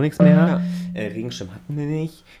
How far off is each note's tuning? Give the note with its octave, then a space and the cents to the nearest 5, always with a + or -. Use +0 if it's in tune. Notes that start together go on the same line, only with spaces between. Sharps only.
F3 +25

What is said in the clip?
nichts mehr. Ja. Äh, Regenschirm hatten wir nicht.